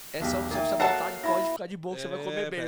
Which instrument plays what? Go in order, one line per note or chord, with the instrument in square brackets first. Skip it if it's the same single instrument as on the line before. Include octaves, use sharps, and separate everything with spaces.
[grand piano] E1 B1 G4
[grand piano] D#3 [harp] A#3 [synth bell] A#4 E5
[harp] F#4 A#4 F5 [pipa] A4 F#5 A5 [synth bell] C#5 [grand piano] C7
[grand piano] E4 [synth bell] B5 A#6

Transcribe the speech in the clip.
É só você precisa vontade, pode ficar de boa que você vai comer bem, velho,